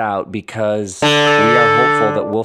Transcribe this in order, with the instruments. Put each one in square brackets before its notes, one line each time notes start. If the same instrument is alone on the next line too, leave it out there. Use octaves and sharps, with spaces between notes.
[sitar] D3
[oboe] A4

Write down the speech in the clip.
out because we are hopeful that we'll